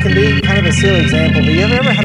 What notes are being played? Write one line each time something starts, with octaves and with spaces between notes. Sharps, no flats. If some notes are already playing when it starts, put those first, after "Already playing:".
Already playing: F2 C3 D#3 F#3
C#4
F2 C3 D#3 F#3 G#3
A#3
F2 C#3 F3 G#3 B3
B3
C4
C#3 F3 G#3 A3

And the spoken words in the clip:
can be kind of a silly example, but you have ever had